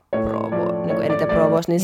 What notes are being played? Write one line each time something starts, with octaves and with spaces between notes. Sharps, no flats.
A2 C#5
F3 A3 D5
A2 C#5
D5
F3 A3 D5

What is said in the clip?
Pro, niin kuin Elite Pro Voice, niin Joo.